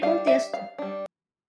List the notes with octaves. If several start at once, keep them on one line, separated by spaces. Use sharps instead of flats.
G3 D4 F5
E5
F5
G3 D4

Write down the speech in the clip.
contexto.